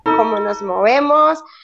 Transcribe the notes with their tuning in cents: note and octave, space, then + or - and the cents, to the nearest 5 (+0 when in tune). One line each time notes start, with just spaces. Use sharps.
D#4 +45 A4 +40